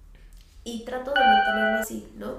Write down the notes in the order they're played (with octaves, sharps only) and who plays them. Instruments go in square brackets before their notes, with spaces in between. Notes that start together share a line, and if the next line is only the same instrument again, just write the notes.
[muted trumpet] G5 [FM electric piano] F#6
[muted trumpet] E5